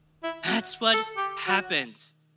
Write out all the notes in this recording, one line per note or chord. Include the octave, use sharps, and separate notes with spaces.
E4
F#4
A4
G4
F#4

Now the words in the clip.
That's what happens.